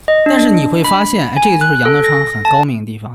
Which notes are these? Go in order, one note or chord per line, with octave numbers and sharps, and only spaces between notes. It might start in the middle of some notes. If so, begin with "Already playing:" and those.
D#5
D4
B5
G#5
F#6
A4
A#6
A5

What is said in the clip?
但是你会发现，哎，这个就是杨德昌很高明的地方。